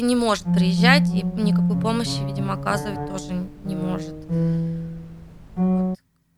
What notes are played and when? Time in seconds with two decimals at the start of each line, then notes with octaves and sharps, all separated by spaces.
0.45 F3
0.77 F3
1.09 F#3
1.41 F3
1.73 C#3
2.06 C#3
2.37 C#3
2.69 D3
3.65 D#3
4.29 E3
5.57 F#3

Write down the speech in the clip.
не может приезжать, и никакой помощи, видимо, оказывать тоже не может. Вот.